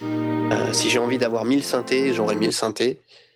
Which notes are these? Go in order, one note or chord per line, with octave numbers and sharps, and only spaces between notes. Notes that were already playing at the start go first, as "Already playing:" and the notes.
Already playing: A#2 G3 A#3 D#4
F3 A3 C4